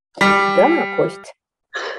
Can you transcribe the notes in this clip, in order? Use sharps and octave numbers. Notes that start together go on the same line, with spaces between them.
G3